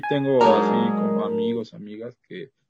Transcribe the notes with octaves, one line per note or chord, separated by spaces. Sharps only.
G#5
F#3 G#3 D4 G#4 A#4 A#5